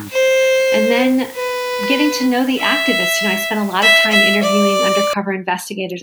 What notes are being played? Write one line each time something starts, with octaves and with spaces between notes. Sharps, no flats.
C5
B4
E5
E5
E5
D5